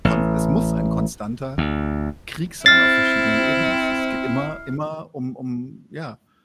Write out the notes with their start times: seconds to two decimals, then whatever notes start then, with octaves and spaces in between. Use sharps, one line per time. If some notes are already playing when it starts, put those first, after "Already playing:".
0.05 A1
1.58 D2
2.66 C4 E4 F6 A6 C7